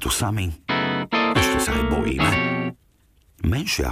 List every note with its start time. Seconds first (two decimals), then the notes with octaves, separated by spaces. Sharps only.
0.69 F#2 C#3 A3 B3 D#4 E4
1.13 A#3 E4 A4 C5 D5 D#5
1.35 C4 F#4 A4 C#5 G5
1.67 A3 A#3
2.19 D#2 D#3 G#4 C#5 E5
2.32 F2 B2 G4 C#5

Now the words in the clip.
tu sami, ešte sa aj bojíme. Menšia